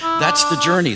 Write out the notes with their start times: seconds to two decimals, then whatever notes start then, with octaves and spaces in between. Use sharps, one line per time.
0.03 E4
0.20 D4
0.38 D4
0.55 D4